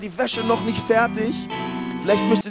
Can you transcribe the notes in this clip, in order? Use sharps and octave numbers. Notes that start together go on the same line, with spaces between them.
A2 F#3 B3 E4
E2 B2 G3
C3 F#3 B3 E4 A4
G3 D#4 A4 C5